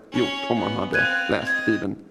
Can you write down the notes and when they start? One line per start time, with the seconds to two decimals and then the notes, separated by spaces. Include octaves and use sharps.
0.12 C#4 C#5
0.56 B3
0.93 C4 F5 F#6 G#6 D#7
1.47 D#5 G#6